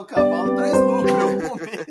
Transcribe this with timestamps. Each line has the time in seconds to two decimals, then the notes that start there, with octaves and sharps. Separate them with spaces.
0.17 G3 B3 D4 G4 D5
0.45 G3 C4 G4 B4
0.73 G3 C4 G4 B4 C5
1.02 G3 C4 G4 B4